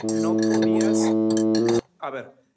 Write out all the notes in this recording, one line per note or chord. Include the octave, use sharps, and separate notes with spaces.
A2
A#2